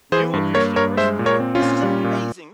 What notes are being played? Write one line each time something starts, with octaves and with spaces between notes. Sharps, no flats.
E3 G#4 C5
G2
A#3 A#4 C#5
G2 A#4 C#5
G#3 C5 E5
A#2
A#4 C#5
C4
C#4 F4
A#2
G3
A#2